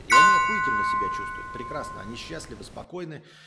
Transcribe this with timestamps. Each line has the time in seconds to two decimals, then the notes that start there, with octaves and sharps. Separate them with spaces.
0.10 C6 F#6 B6 C#7